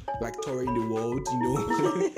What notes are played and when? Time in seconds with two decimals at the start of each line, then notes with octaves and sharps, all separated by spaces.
0.08 C#5 G#5
0.23 F#4
0.38 A4
0.52 F#4
0.67 C#5 B5
0.82 F#4
0.97 A4
1.12 F#4
1.26 C#5 A5
1.41 E4
1.56 G#4 E6
1.70 E4 E6
1.85 C#5 D6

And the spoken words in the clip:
like touring the world, you know.